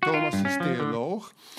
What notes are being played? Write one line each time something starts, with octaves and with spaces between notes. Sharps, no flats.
F#4
F4
G2
C#4
F3
D3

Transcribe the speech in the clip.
Thomas is theoloog.